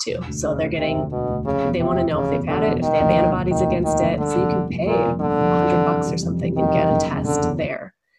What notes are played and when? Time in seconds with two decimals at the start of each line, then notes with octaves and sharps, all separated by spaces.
0.10 E1
0.27 D2 D3
0.44 E1 C#3
0.61 D2 D3
0.78 E1 C3
0.95 D2 D3
1.12 E1 B2
1.29 D2 D3
1.46 F1 C#3
1.63 E2 B2
1.80 F1 C3
1.97 E2 B2
2.15 F1 C#3
2.32 E2 B2
2.49 F1 D3
2.65 E2 B2
2.82 E1 D#3
2.99 D2 D3 F3 A#3
3.16 E1
3.34 D2 D3 F3 A#3
3.50 E1 D#3
3.67 D2 D3 F3 A#3
3.84 E1 D#3
4.01 D2 D3 F3 A#3
4.18 G1 D3
4.35 F2 C3 F3 A#3
4.52 G1
4.69 F2 C3 F3 A#3
4.86 G1 A#2
5.04 F2 C3 F3 A#3
5.21 G1 D3
5.37 F2 C3 F3 A#3
5.55 F2
5.71 C3 E3 G3
5.88 F2
6.06 C3 E3 G3
6.23 F2
6.40 C3 E3 G3
6.57 F2 D#3
6.74 C3 E3 G3
6.90 F#1
7.08 E2 C#3
7.24 F#1 D3
7.42 E2 C#3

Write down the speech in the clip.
to. So they're getting they want to know if they've had it, if they have antibodies against it. So you can pay a hundred bucks or something and get a test there.